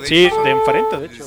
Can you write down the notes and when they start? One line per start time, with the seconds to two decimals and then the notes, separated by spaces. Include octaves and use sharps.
0.24 G4
0.31 A4